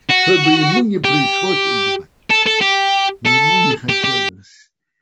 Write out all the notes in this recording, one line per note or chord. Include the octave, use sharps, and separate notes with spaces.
F#4
G4
A4
A4
G4
A4
G4
G4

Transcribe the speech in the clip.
чтобы ему не пришлось убивать. Ему не хотелось